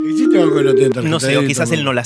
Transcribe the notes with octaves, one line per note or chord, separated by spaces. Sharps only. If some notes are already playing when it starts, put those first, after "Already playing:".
Already playing: D#4
F4
G4
G#4
G4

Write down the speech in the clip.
¿Existe banco que no tiene tarjeta No sé, de o quizás él no la O